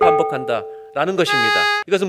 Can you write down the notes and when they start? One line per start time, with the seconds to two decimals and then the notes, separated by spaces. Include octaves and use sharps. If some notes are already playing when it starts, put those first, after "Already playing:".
0.01 A4 G5
1.28 G#4